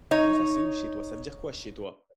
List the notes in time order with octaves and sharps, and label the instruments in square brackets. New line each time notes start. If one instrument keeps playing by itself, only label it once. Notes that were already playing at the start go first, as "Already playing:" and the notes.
[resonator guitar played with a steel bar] D#4 C#5